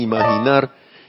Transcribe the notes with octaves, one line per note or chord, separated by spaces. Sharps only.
D5 D#5 A5 C#6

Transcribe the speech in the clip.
imaginar.